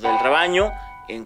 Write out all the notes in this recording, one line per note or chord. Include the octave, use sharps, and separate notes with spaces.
F#5 G5 B5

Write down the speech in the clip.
del rebaño en